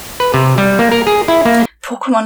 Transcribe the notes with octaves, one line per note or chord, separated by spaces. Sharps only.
B4
C3
G3
A#3
A#4
G#4
E4
A#3